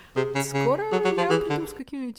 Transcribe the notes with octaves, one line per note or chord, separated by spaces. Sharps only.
C3 G#4
C#3
C#3
F#3 G#4
F#3
G4
F3
E3 G#4
D3